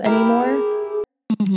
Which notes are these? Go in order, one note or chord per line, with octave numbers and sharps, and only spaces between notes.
E4 G4 A#4
G#4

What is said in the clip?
anymore. Mm-hmm.